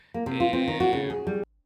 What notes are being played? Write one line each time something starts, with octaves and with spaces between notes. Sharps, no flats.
A#3
C3
F4
C4
D#3
F#4
C#3
G#4
G3